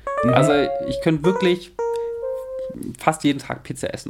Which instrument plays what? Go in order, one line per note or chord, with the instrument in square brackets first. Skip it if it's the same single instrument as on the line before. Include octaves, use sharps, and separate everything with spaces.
[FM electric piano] C#5
[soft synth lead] A4 [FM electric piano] D5
[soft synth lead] A#4 [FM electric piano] D#5
[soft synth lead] B4
[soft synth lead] C5 [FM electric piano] E5
[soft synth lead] C#5 [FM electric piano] F5
[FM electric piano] A#4
B4
A#4
[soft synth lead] C5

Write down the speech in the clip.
Also ich könnte wirklich fast jeden Tag Pizza essen.